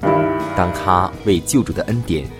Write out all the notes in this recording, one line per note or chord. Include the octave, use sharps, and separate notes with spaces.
G2 D#3 E4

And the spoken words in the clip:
当他为救主的恩典。